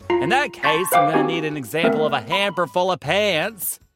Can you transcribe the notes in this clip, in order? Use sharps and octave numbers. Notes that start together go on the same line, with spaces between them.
F4 A#5 C7
A5 C6 C#6 G6 A6 B6
B4 C5 F5 G5 D6
C4 D#4 F#4 G4 G#5 G#6
A3 B3 C4 A#4 E5
B5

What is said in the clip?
In that case, I'm going to need an example of a hamper full of pants.